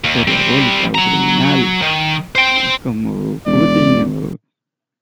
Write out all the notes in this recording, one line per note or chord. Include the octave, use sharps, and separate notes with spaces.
D#2
G3 C4
F#3 A#5
D#3
C5 G5
E1 D5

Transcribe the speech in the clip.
o diabólica o criminal, eh, como Putin o